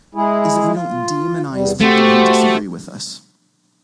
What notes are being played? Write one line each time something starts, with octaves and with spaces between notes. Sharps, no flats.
G#3 E4 G#4
F4
E2 G3
A3 F#4 G4 C5